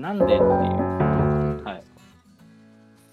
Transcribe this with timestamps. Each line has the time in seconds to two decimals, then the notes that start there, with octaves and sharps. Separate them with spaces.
0.20 F#2 C5
0.31 C5
0.40 F#1 B4
0.50 G5
0.60 F#2
0.79 F#2
1.00 D2
1.19 D2